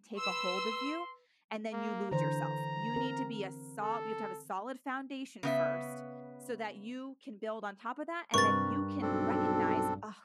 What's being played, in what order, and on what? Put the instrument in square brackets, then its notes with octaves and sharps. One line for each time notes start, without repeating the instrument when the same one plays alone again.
[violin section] B4 E6 [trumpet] C6
[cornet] A#3
[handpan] D3 E3 C5 [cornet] A#5
[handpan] C4 A#4
[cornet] A4
[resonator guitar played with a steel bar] C#3 B3 E5
[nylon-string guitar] G2 A#4 B4 [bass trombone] C3 [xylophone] C#6 A6
[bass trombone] B1 [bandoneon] C4 D4 A4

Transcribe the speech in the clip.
take a hold of you and then you lose yourself. You need to be a solid, you have to have a solid foundation first so that you can build on top of that and then you can recognize oh